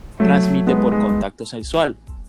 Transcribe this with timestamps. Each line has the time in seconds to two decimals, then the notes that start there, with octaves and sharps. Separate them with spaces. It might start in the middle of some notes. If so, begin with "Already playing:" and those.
0.19 F#3 A3
0.67 G#3 B3
0.92 G#3